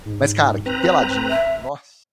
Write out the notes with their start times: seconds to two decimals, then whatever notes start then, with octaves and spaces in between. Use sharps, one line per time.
0.06 G#2
0.66 C4 B4 A#5
1.30 E5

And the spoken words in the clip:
Mas, cara, que peladinho. Nossa.